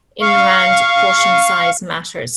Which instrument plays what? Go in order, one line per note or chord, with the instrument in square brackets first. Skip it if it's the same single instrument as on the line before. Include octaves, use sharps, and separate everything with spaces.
[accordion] F5 C#6